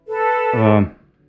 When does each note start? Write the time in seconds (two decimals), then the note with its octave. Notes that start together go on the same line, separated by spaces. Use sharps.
0.07 A4 B4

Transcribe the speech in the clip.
То